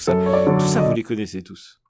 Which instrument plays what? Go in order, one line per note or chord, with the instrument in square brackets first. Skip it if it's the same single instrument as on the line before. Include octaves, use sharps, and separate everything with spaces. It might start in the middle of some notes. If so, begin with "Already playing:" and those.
[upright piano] F#2 A4
C#5
D5
D3 F#3
D#5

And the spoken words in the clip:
ça. Tout ça, vous les connaissez tous.